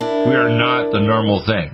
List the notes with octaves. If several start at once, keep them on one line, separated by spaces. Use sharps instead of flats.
D4 E4 A#4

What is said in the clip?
We are not the normal thing.